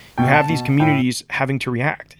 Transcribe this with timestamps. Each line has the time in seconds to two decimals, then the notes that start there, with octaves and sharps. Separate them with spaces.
0.18 B2 G5
0.33 A5
0.49 B2
0.80 A2 G5